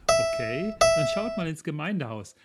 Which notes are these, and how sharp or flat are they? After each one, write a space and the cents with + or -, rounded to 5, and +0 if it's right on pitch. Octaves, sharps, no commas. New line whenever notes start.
E5 +0
E5 +0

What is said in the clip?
Okay, dann schaut mal ins Gemeindehaus.